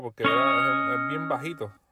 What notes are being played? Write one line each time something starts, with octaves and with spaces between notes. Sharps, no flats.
C#4 C#5 D#5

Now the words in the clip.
porque era es, bien bajito.